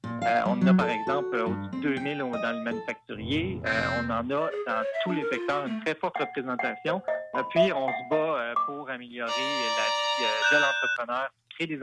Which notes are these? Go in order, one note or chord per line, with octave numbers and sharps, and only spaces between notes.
A#2
F5
G3
F#3
A4
F#4
G2
C4
G5
D#5
A4
F1 E2 A#2
F1 D#2 C4
D5
G#4
C5
C#5
E5
D4
A#4
F4
F#4
A3
F#5
F#5
C5
D#5
B5
E5
F#5
D#5
D6
D5 A#5
F#6 G6 E7